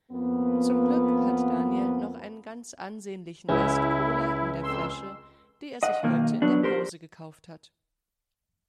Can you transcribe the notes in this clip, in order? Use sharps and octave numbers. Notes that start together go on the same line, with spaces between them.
F2 A#3 B3
C#2 E4
F2 C6 E6
D#5 F#5
B1 D#3 A#3
F#3 B3 D4
G4 A#4 C5